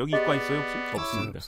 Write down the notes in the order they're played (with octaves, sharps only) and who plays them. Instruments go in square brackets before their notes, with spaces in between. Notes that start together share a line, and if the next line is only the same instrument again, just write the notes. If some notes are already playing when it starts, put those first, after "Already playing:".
[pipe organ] B3 [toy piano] G4 G#4 D#5 [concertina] D5
[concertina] E4 C#5 [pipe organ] D6 E6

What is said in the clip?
여기 이과 있어요 혹시? 없습니다.